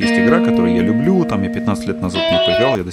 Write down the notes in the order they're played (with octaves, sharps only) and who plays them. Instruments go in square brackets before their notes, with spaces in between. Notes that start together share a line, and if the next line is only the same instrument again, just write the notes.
[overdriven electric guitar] A#3 [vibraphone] D#5
[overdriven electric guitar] E4 [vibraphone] E5
[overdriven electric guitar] F#4 [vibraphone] E5
[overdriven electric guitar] F#4 [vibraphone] D#5